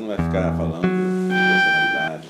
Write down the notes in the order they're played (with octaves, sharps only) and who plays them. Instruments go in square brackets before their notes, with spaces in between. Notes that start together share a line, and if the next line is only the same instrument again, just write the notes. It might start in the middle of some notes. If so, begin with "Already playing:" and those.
[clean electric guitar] E2
F#3
[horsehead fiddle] G5